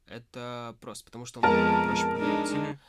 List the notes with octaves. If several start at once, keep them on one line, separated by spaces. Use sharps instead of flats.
F2 G#3 B3 A#4 A5
G#3 D4 D#4